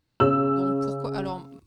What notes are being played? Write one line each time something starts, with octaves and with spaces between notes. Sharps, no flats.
C#3 C#4 E6